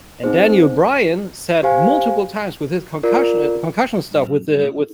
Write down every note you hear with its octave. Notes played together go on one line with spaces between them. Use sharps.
C4 D#4 G#4 C5
G4 C5 F5 G#5
F4 A#4 D5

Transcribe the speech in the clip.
And Daniel Bryan said multiple times with his concussion uh, concussion stuff with the with